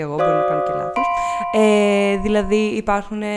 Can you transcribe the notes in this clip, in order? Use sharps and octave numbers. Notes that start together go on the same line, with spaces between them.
F#4 C5 D5 F5 D6 D#6
F5 B5 C6 D7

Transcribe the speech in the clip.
εγώ, μπορεί να κάνω και λάθος. Ε, δηλαδή υπάρχουν